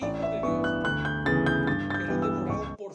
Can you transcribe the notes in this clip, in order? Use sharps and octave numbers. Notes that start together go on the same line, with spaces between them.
A1 D5
E5
G2 E3 B3 C#6
F#6
D2 F#6
G6
C#3 E3 B3 A6
G6
G2 A6
A6
G6
E3 G3 B3
E6
C#2 C#6